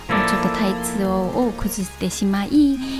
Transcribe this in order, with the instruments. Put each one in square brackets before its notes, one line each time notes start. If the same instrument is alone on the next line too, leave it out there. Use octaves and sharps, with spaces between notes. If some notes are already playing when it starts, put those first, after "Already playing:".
[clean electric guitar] F3 A#3 E4 A4 D5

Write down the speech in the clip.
ちょっと体調を崩してしまい、